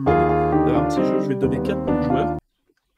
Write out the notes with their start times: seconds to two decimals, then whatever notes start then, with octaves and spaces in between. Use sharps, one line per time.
0.06 D#2 F4 G#4
0.29 F4 G#4
0.51 D3 D#4 G4
0.69 G4
0.75 D4 F4
0.96 G3 C4 D#4
1.43 D#2 B3
1.56 B3
1.65 C4
1.87 D#2 B3 D4
2.09 D4 F4